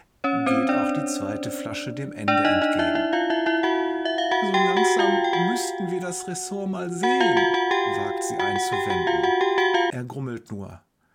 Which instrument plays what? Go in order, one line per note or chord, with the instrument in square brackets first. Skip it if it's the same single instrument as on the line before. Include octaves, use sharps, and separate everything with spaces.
[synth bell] C#4 C#5
C4 C5
D4 D5
D4 D5
D#4 D#5
D#4 D#5
E4 E5
E4 E5
F4 F5
E4 E5
E4 E5
F#4 F#5
E5
F5
F#4 F#5
G4 G5
F#4 F#5
F4 F5
G5
F#4 F#5
F#4 F#5
F4 F5
F#4 F#5
F#4 F#5
G4 G5
F#4 F#5
F#4 F#5
G4 G5
F#4 F#5
F4 F5
F#4 F#5
G4 G5
F#4 F#5
F4 F5